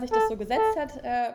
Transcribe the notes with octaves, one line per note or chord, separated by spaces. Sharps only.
A4
A4